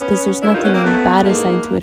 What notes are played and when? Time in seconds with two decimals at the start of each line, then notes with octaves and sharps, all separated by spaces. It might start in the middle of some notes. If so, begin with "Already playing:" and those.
Already playing: B3 C#4
0.42 G2 D#3 D4 E4
0.53 D#4 F4
0.63 B3 C#4
0.73 A#3 C4
0.84 A3 B3
1.25 G#2 E3 G#3 A#3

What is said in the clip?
because there's nothing bad assigned to it